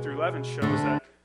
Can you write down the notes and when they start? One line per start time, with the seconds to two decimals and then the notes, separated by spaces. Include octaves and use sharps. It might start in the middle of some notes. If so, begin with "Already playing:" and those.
Already playing: B2 G#3 B3
0.62 D2 D3 A3 D4